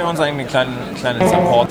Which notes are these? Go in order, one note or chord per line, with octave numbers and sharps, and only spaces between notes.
F#3
A3
F3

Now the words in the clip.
ihr uns einen kleinen, kleinen Support